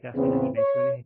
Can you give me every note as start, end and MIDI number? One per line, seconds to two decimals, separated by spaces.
0.14 0.48 40
0.14 0.48 49
0.14 0.48 59
0.14 0.48 60
0.56 0.90 73